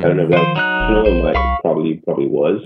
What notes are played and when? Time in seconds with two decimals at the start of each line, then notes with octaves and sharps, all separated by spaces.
0.04 D#3
0.33 F3 C5
0.56 F#3 D#4 F#6
0.80 E1
1.06 A#1 C5
1.35 C2 F5 B5 C#6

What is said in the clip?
I don't know if that was intentional. It might probably probably was.